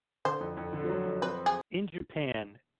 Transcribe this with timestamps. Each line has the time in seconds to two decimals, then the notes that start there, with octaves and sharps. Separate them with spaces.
0.25 D3 C5
0.40 F2
0.57 F2
0.73 D3
0.89 F#3
1.06 F2
1.22 C4 B4
1.46 G#4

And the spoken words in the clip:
Yes. In Japan,